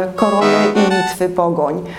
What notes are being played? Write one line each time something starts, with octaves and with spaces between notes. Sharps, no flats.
C#5
D#3 B3 E5
C4 D4 F#4
F#5 A5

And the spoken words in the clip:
korony i Litwy Pogoń.